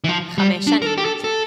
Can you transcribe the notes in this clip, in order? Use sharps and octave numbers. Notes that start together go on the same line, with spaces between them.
E3
F3
G3
D4
A#4
A4
G4
A4
A4